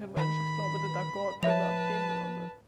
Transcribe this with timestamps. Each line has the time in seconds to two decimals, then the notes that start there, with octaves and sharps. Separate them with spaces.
0.17 D#3 B5
1.43 F3 B4 C#5 E5 A5 F7